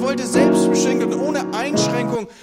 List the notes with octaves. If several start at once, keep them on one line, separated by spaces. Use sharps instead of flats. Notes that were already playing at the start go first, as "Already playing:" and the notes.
Already playing: A#2 F#3 B3
D#3 F#3 A#3 C#4 E4
C#3 E3 G#3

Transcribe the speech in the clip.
wollte selbstbeschränkt und ohne Einschränkung